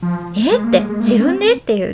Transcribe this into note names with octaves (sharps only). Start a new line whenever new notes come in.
F3
G#3
A#3
G#3
G#3
A#3
C#4
C4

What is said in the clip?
えって。自分で？っていう。